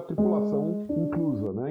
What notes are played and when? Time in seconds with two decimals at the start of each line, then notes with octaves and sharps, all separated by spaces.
0.18 G#3
0.89 D4